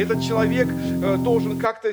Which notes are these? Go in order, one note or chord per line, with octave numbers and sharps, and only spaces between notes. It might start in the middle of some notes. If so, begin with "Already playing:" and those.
Already playing: F2
C3
F2
D#3
F2
C3
F2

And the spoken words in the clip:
этот человек э, должен как-то